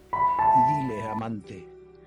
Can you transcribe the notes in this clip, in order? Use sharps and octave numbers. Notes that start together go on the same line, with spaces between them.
B5
A5